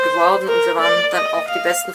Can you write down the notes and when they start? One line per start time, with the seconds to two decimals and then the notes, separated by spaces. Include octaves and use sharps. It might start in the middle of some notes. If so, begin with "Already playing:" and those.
Already playing: C5
0.48 A#4
0.81 D5
1.15 D#5
1.49 F5